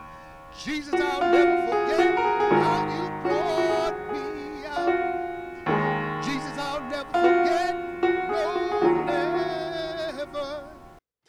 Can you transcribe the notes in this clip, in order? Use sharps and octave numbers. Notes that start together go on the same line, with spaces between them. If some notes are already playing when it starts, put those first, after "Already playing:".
Already playing: D#2
F#4
F4
F#4
G#4
F#4
A#4
G#4
G#4
G#2 D#3 F#3 A#4
F#4
G#4
F#4
G#4
G#4
F4
F#4
D#2 D#3 G#3
F4
F#4
F#4
G#4
F#4
G#4
D#2 D#3 F#3 F#4
F4
F#4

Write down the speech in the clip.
Jesus, I'll never forget how you brought me out. Jesus, I'll never forget. No, never.